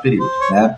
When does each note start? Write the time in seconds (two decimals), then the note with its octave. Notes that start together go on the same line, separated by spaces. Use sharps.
0.20 C5
0.41 C#5